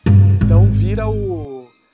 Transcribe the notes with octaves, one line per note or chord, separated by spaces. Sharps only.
G2 C#3
G#1